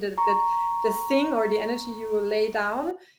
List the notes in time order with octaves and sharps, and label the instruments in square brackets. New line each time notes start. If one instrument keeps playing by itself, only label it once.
[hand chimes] A#5 C#6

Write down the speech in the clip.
that, that the thing or the energy you lay down